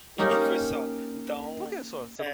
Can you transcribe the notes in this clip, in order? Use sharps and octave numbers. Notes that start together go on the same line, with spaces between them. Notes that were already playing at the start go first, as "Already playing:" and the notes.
A#3 C#4 D#4 G4